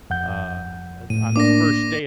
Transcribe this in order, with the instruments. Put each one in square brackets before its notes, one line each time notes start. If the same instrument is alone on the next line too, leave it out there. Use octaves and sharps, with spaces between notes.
[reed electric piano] F2 F#5 G6
[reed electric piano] A2 [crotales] D#7
[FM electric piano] A#3 D4 [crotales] D6 A#6